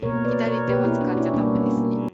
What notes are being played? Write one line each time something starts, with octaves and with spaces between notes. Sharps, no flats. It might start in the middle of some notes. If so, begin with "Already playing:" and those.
B2 A#3 A#4 C#5
B4 D5
A#4 C#5
B2 A#3 G4 B4
E4 G4
D4 F#4
C#4 E4
B2 G3 A#3 B3 D4
A#3 C#4
A#3